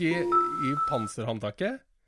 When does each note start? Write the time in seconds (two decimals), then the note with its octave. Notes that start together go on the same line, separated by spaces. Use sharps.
0.11 F4
0.32 E6
0.77 E6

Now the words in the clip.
i, i panserhåndtaket,